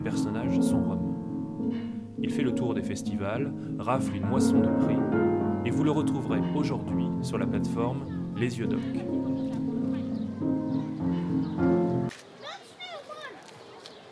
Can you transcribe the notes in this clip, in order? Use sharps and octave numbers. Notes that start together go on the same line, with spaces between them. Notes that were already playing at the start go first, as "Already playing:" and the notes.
Already playing: F2 D#3
D#3
F2 C#4
C4
A#3 C#4
F2
D#3
D#3
G#2 A#3
G#2
D#3 A#3
A#3
D#3 A#3 C#4
C4
G#2
G#2
D#3
D#3
G2 C4
G2
A#3
C4
D#3 A#3 C#4
C4 D#4
D#3 D#4 G4
D#4 G4
G2 F4 G#4
G2
D#3
D#3
F2 D#4 G4
D#3
F2
C3
A#3
F2 C4
D#3
F2
C3
G2 A#3
C4
G2 C#4 F4
C4 D#4
D#3 C4
C4
D#3 C4
A#3
G2 C4
G2
D#3 C4 D#4
D#3
F2
D#3
F2 C#4 F4
C3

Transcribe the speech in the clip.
personnages sont roms. Il fait le tour des festivals, rafle une moisson de prix, et vous le retrouverez aujourd'hui sur la plateforme Les Yeux Doc.